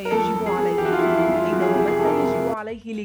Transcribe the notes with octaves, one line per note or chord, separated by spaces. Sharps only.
A#4
F2 A4
F2
G#4
F2
G4
E3 F#4
F4
E4
F2
E4
F2
F4
F2 F#4
G#4
G4
C3
G#4
C3 A4
A#4
F2